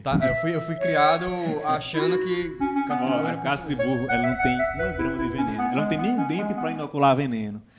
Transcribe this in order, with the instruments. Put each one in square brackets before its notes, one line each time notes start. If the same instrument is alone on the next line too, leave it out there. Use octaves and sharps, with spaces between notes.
[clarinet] E5
C#5
E4
F#4
C#4
C#4
B3
C#4
C#5
F#5
E5
F#5
E5
B4
E4
E4
C#4
B3
G#3
B3
C#4
G#3
B3